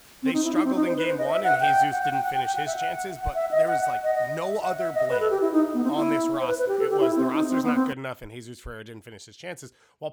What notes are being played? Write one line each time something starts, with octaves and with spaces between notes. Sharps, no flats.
C4
D#4
E4
D#4
C4
D#4
C5
B4
C5
D#5
E5
F#5
G5
F#5
F#5
G5
F#5
G5
G5
F#5
E5
F#5
F#5
E5
D#5
F#5
F#5
D#5
D#5
E5
F#5
E5
D#5
B4
A4
G4
E4
D#4
B3
C4
D#4
E4
C5
B4
B4
G4
A4
G4
E4
C4
D#4
C4
B3
C4